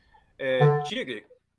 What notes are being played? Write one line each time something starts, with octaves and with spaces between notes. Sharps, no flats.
D3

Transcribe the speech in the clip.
É, Tigre,